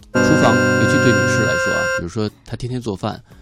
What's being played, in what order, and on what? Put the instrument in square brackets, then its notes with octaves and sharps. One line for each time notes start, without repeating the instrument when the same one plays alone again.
[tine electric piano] G2 B2 [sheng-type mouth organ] C5 F6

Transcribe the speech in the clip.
厨房，尤其对女士来说啊，比如说她天天做饭，